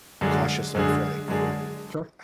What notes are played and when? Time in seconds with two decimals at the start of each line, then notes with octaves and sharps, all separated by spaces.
0.21 F#2 D3 G#3 D4 G#4
0.75 F#2 D3 G#3 D4 G#4
1.28 F#2 D3 G#3 D4 G#4